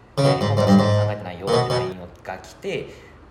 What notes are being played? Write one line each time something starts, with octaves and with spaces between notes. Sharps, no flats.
C#3
B2
G#2
G#2
G2
G#2
A#2
B2
B2